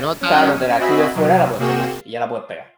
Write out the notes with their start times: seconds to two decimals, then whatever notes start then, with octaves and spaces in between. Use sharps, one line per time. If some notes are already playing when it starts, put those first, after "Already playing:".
0.21 C#4
0.78 C4 F#4 D#5 E5 G#5 B5
1.15 C3 F#3
1.58 C3 A#3 F#4 G#4 G5 E7